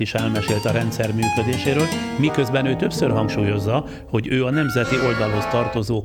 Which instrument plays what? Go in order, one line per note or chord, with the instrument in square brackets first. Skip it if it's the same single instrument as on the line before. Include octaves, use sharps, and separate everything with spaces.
[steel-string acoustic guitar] C#4
A4
A#5
D#3
A#2
D#2
G#5
G#2
D4
B3
E4
A#3
[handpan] G4 A#4 D#5 F#5
E3 D4
D3 A#3 A4 A#4
C4 C#4 A4 D#5
[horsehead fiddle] F#5 [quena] F6
[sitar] G2 E3 C4 [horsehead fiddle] B3 C#5
[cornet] A3 [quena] G#5